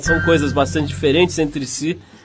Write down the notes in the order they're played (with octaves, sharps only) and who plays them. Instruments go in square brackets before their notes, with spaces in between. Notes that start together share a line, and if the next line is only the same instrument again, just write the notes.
[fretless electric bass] F#1 E3 F3 [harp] F6 G6 A#6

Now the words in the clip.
São coisas bastante diferentes entre si.